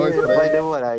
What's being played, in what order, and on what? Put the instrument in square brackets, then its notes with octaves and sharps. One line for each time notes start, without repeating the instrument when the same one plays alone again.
[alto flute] G#4
A#4
D#5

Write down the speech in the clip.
vai demorar.